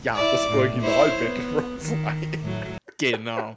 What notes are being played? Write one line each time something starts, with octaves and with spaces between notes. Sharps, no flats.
E4 D5
A2
E4 C5 C#5
B3
D#3
A2 F#3